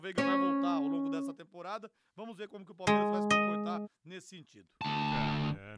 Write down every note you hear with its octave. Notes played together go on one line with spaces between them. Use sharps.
C#4 C#5
G#3
D#5
D2 A5